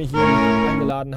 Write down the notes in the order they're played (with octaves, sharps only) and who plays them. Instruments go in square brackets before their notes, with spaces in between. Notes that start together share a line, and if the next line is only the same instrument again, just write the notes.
[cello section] A2 A3 C#4 A#4 C#5